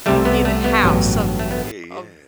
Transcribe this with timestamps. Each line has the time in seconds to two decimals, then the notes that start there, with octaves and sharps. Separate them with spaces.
0.06 C2 C3 G3 A3
0.25 B3
0.45 A3
0.64 B3
0.84 A1 G2 F#3
1.39 A3
1.51 B3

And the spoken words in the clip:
near the house of, Yeah, of